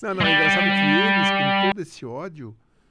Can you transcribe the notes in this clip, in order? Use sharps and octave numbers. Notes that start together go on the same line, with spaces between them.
G#3
G3